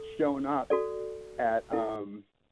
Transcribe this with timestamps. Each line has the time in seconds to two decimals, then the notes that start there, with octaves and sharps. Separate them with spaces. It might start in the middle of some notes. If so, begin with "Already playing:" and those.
Already playing: A4
0.70 F#4 A4 D5
1.72 E4 A4 D5